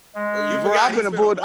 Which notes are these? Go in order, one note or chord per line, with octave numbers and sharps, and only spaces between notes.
G#3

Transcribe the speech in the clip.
Oh, you bro, I've been a bulldog.